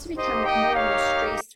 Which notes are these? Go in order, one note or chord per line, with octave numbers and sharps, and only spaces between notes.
A#3 D#4 G4 C5 D#5
D#5 G5
C#5 F5